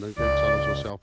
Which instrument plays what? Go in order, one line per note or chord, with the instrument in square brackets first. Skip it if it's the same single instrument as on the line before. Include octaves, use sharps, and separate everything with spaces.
[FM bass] C#2 [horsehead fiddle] D5